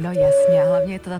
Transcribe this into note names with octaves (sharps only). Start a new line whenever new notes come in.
C#5